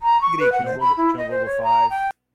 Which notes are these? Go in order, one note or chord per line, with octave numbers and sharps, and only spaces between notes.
A#5
C#6
B4
F#5
C5
B5
E4
D#5
C5
C#5
A#5
G5